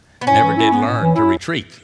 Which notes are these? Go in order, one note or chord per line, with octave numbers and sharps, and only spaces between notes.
B3
A2 C#4
E3
E4
B3
A2
E3
E4